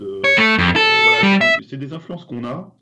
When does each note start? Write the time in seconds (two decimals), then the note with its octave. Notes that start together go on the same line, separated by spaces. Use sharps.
0.24 C#5
0.38 A3
0.59 F2
0.76 A4
1.23 G3
1.41 E5